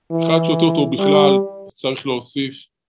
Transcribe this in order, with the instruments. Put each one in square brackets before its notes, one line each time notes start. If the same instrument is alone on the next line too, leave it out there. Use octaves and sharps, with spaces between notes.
[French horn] E3
G3